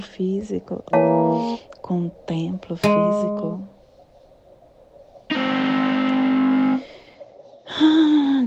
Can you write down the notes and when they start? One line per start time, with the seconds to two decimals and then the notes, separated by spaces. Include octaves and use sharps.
0.93 E3 A#3 G#4 C#5 F5 A5
2.83 G#3
5.31 C4 D#4